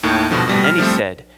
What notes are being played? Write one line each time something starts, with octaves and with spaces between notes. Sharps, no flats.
D#2 A2 D#3
G2 B2 D3 F3
B2 G3 B3
F6
F3 G3 A3 C4